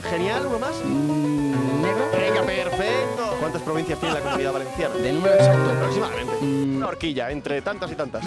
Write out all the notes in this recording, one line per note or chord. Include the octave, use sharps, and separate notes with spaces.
A3
B2
F#3
F#3
E4
B3
D#4
D#4
B3
A3
B2
A3
A2
A2
F#3
A2
C4
C4
F#4
A2
B3
B3
B3
B2
C4
F#4
F#4
F#4
F#3
F#4
C4
C4
F#3
F#4
F#4
G3
C3
D#3
C3
B3
A4
B3
A4
A4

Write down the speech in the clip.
Genial, uno más. negro. Venga, perfecto. ¿Cuántas provincias tiene la comunidad valenciana? De número exacto. Aproximadamente. Una horquilla, entre tantas y tantas.